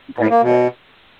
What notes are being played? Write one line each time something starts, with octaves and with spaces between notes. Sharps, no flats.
A2
A#3
B2